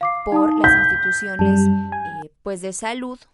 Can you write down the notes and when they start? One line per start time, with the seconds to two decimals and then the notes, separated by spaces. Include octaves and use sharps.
0.01 F5 D6 C7
0.32 D#4 A5 D#6
0.64 G6 A#6 B6
1.39 F#2 G3 A5
1.92 G#5